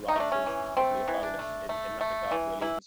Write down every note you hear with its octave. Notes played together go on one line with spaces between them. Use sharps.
D#4
A3 D4
C#4
E3
A3 C4
E3
D4
A3
A3
A3
E3
E3 E4